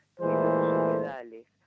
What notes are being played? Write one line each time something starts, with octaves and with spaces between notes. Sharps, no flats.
A#2 E3 G#3 A3 C5